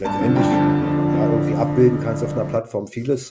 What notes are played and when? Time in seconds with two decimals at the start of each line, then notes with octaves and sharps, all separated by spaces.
0.05 G2 A5
0.21 D3 F3
0.36 G2 G5
0.51 D3 F3 A5
0.66 F2
0.82 D3 F3
0.98 F2
1.13 D3 F3